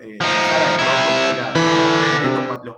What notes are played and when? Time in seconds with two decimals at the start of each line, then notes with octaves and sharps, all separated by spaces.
0.21 F3 D#4
0.79 C3 E4
1.55 D3 E3 B5
2.24 C3